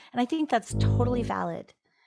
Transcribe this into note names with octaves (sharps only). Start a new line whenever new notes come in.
G#1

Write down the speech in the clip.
And i think that's totally valid.